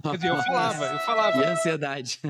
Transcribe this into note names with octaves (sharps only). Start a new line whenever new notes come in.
F#5
E5